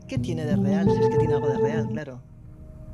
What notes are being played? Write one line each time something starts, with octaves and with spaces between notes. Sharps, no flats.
B2
G3
B2 A4
B2
A3